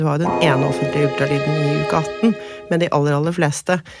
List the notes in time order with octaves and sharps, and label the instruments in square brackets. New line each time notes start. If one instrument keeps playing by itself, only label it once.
[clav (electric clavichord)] F2 B2 [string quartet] G#4 D#5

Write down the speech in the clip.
Du har den ene offentlige ultralyden i uke 18, men de aller, aller fleste